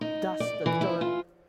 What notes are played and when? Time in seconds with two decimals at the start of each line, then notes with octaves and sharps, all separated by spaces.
0.01 D#4
0.40 D5
0.66 E3
0.81 E4
1.01 F4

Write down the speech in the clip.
dust, the dirt,